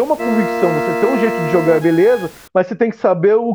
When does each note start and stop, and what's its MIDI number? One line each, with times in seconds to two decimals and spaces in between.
0.19 1.78 58
0.19 1.78 65
0.19 1.78 76
1.81 2.25 80